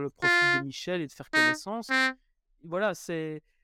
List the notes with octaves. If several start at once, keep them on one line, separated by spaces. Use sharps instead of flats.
F4
D#4
C4